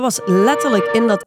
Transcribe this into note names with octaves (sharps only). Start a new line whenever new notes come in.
A#4 D5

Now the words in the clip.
was letterlijk in dat